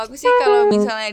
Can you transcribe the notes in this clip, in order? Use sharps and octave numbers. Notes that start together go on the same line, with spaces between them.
B4
G#4
G#3